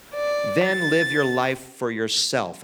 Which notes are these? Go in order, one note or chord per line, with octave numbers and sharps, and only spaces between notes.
D5
A6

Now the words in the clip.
then live your life for yourself.